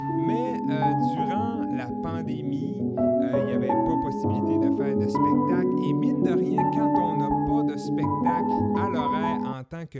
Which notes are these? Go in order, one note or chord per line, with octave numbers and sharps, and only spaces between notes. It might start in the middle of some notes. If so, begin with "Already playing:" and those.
Already playing: C#3 A5
E4
B3
G#3
C#3
D4 G#5
B3
G#3 G#5
G#2
D4
B3
G#3
G#2
B2
C#4
G#3
B2
B2 E5
C#4
G#3 C#5
B2
E4 A5
C#4
G#3
G#2
E4
C#4
G#3
G#2
D3 B5
B3
F#3
D3
D3
B3
F#3
D3
D3 A5
D4
G#3 A5
D3
D3 G#5
D4
G#3
D3
G#2 B5
B3
A5
G#3
G#5
G#2
G#2 B5
B3
B5
G#3
A5